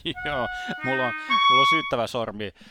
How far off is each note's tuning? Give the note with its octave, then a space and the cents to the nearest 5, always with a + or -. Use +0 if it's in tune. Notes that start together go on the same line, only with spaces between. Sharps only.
F#5 -20
D#4 -10
C#6 +15